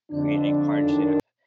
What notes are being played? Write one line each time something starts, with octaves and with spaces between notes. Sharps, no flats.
F2 D3 D4
F#2 D#3